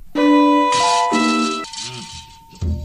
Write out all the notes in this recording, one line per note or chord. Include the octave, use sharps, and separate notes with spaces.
D4 B4 D5
F5 A5
A#3 D#4 G4 E5